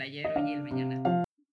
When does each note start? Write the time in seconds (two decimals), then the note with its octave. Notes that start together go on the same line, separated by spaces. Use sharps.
0.24 D#5
0.36 D4 F5
0.71 C3
1.05 F3 F5